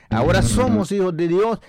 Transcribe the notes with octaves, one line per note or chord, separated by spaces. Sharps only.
A2
A#1
A#2
G#2
G#2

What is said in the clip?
Ahora somos hijos de Dios.